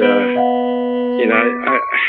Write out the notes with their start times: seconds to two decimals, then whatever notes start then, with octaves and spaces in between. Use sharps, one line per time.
0.02 B3 G6 D7
0.36 D#5 F5 F#5
1.32 D6 A6 B6
1.68 C#6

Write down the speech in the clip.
uh, you know, I,